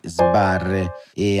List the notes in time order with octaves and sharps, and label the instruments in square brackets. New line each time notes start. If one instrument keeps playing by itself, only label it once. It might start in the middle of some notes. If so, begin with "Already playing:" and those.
[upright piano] C5 D5 G#5